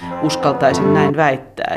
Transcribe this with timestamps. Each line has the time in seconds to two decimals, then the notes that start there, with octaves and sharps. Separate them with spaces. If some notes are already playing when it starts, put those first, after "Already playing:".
Already playing: F2
0.10 C4
0.40 B3
0.70 F2 A3
0.78 G2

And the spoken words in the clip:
uskaltaisin näin väittää.